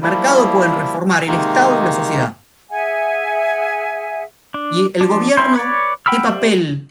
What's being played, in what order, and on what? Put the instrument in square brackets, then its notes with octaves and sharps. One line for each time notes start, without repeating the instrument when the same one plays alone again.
[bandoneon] F3 G3 A#3 E4
C3 D#3 G#3 A#3 D#4
[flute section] G#4 E5 F#5 G#5
[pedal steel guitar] D4
F3 D4
C4 C#4 E4 C5
B4 C#5 D5
F#5 G5 B5 E6 F6
G4 C5 D5 E5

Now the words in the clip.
mercado pueden reformar el Estado y la sociedad. ¿Y el gobierno qué papel